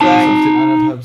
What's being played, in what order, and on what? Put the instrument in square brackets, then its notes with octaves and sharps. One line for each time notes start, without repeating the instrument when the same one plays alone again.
[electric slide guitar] D#4 A5